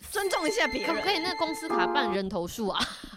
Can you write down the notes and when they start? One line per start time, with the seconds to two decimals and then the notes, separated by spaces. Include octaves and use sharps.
0.20 A4 C7
1.69 A#3 F4 G4 G#4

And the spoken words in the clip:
尊重一下别人？可不可以那个公司卡办人头数啊，